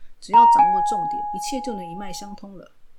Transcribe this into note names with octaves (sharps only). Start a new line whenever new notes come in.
A#5
G#5